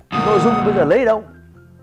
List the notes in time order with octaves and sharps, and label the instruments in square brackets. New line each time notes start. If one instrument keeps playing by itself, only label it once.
[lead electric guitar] F2 A#2 [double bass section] D3 A#3 [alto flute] F#5 [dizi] D#6